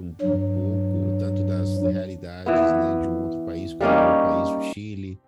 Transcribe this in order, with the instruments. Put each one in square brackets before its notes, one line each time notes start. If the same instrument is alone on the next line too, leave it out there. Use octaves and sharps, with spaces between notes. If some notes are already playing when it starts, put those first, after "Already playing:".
[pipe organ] G2 F#3
[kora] E3 B3
G3 A#3 C#4 D#4